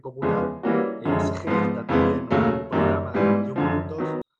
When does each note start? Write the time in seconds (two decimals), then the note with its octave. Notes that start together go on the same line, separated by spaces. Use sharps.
0.22 E2 C#3 F3 G#3 B3
0.63 E3 G3 A#3 C#4 F#4
1.05 F#2 D3 F3 G#3 C#4
1.47 G#2 F3 G#3 B3
1.89 F2 C#3 E3 G#3 B3
2.31 D#2 C#3 F#3 A3
2.73 F#2 D#3 G3 A#3
3.14 G#2 E3 G3 B3
3.56 F#2 D3 F3
3.98 D#3 F#3 B3